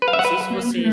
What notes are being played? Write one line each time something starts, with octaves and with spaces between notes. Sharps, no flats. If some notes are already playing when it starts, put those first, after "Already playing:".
B4
F5
E5
F#5
B4